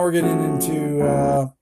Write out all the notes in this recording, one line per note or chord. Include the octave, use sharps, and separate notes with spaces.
F3 A3 C#4 F#4
D2 C#3 G#3 B3 F4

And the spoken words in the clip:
we're getting into uh,